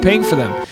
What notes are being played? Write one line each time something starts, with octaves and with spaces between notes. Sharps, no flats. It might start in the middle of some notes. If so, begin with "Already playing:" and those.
Already playing: F3 A#3 F4 F#4
F#4
A4
A#4
C5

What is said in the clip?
paying for them.